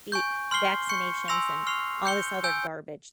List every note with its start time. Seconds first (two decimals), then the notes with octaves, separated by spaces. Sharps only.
0.12 G#5 C#6 G6
0.51 C6 F6 C7 G7
0.89 C#6 G6 C#7
1.28 G#5 C6 E6 A#6 F7
1.67 C#6 F6 C7 F7
2.05 G6 C#7 G7
2.44 G#5 E6 G6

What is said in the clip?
feet, vaccinations, and all this other garbage